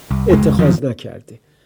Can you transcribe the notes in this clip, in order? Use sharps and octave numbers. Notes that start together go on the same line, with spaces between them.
C2
F1 C#2 G#3
F2 D#3 F3 F#3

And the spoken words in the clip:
اتخاذ نکرده.